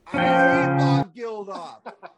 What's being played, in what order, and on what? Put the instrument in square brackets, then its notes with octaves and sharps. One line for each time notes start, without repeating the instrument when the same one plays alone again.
[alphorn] F3 [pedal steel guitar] C#4 G5
[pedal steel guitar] C#3